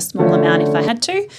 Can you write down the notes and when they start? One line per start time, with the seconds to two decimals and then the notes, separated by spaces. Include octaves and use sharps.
0.19 D3 F3 A3 C#4 F#4